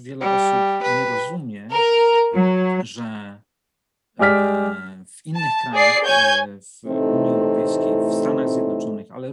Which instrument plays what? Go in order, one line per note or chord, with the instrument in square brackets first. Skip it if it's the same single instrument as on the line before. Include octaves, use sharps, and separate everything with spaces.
[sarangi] G3
B4
[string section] A#4
F#3
[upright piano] G#3 G4 D5 F6 B6
[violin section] A5
G#4 D5 C7
C#5 G#5 G6 G#6
[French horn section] A2 C3 E3 A3 C4 D#4